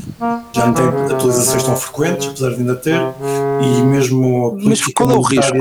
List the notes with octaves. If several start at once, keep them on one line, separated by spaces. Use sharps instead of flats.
A#3
A#3
E3
C#3
C3
B2
C3
C3
C#3
C#3
C3
C#3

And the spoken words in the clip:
já não tem atualizações tão frequentes, apesar de ainda ter, e mesmo Mas qual é o risco?